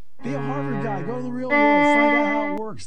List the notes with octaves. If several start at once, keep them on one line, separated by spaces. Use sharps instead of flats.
C#3
D4